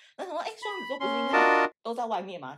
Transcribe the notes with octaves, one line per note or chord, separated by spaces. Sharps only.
B5
C#4 C6
D4 F4 F#4 A#4 D#5 A5